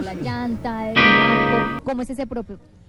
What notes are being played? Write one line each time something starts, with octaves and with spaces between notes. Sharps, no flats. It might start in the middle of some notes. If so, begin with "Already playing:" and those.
C#2 A#3 D#4 G4 B4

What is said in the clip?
la llanta, el marco. ¿Cómo es ese propio?